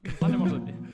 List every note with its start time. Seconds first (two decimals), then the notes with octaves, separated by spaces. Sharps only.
0.21 E3
0.30 B3
0.39 F#3
0.48 A#2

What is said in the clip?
Þannig málsætti